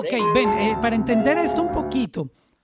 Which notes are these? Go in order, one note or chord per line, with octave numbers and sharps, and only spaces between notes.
G#3 C6
D2 A5
D2
C3
E5
G#3 F5
G#5
D2 F5
D2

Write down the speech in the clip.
ok, ven, eh, para entender esto un poquito,